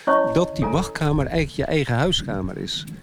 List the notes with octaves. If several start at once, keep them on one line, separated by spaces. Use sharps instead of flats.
C#4 E4 C#5 D#5 A5 C#6
A4 G#5 A#5